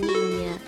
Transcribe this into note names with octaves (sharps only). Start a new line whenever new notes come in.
E4
F#4
A4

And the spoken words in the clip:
менее